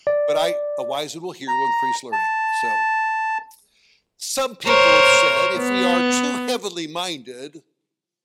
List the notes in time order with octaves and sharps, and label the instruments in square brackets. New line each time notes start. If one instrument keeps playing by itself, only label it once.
[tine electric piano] D5
[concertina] A#5
A5
[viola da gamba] A#4 C5 C#5
B3